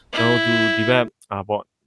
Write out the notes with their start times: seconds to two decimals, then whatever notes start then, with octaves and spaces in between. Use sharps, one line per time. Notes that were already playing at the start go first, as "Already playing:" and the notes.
0.13 E4